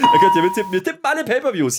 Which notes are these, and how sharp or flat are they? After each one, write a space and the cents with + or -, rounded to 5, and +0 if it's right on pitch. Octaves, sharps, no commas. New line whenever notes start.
A#5 +40